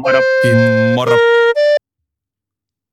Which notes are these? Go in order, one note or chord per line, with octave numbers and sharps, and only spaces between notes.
C5
A#4
D5